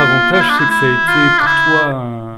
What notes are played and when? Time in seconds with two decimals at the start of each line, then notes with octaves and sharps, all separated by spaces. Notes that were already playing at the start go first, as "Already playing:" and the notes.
Already playing: F4
0.32 F4
0.41 E4
0.49 D4
0.58 E4
0.70 E4
1.08 F4
1.39 D4
1.46 E4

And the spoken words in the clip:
avantage, c'est que ça a été pour toi